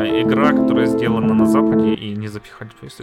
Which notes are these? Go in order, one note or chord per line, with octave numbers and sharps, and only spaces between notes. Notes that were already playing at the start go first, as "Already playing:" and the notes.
Already playing: E4 D5
A4
A3
C4
E4
A4
A4
A3
A3
E4
A4
A3